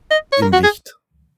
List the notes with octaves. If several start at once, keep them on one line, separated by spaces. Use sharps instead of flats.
D#5
C#5
A#4
F#4
G#4